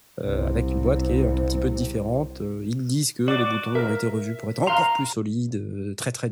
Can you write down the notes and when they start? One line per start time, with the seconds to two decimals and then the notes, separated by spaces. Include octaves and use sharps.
0.22 C2 C3
3.28 F#4 D5 D6
3.75 A#4 E5
4.67 F5 A#5 C6